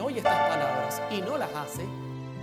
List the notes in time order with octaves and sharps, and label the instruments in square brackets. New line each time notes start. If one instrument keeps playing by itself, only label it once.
[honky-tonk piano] D5 F5 F#5 A5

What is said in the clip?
oye estas palabras y no las hace,